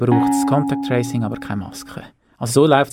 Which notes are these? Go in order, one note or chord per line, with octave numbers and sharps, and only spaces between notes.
C#4 F#5 G#5 A#5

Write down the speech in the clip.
braucht es Contact Tracing, aber keine Maske. Also so läuft